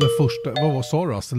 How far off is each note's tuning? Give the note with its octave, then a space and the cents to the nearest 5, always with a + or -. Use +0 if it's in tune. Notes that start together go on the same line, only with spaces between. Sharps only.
A#4 +0 D6 +0
D5 +45 F#5 +0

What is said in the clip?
den första, vad var sa Russell?